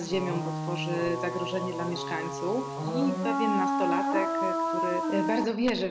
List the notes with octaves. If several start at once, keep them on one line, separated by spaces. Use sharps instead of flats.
C#3
D#3
B2
C#3
D#3
E3
F#3
F#3
C#4
E4
D#4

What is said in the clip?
z ziemią, bo tworzy zagrożenie dla mieszkańców i pewien nastolatek, e, który e, bardzo wierzy